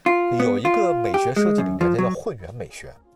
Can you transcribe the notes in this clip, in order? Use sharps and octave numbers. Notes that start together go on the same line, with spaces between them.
F4
B3
F4
G4
G#3
F#2
F3
F#3